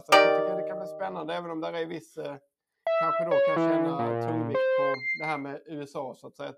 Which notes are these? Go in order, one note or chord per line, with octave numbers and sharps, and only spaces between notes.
D#3 G4 A#4 D5
E5
C#5
E3
A#2
C5
C7